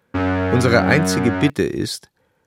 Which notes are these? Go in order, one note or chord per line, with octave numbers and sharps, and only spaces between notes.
F#2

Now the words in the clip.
Unsere einzige Bitte ist,